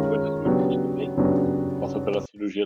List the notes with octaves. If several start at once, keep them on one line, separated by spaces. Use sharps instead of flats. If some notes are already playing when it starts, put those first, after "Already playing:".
Already playing: D#3 G#3 C#4 F4 A#4
C#3 F#3 B3 D4 G4
C#3 F#3 B3 D4 G4